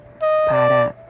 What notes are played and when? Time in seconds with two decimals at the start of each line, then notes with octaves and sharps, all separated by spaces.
0.22 D#5
0.53 D5